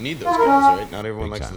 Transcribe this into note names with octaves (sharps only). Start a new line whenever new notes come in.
F4
E4
A#4
C#4